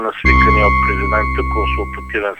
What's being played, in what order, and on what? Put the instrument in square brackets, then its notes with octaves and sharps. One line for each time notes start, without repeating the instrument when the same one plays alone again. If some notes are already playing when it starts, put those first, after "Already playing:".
[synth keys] C2 C#6 C7 C#7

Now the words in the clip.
на свикания от президента консултативен